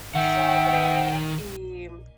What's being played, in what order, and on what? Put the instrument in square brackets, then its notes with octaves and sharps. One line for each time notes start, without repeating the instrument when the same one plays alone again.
[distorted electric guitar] D#3 [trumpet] E5 [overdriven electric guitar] F#5 [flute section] G5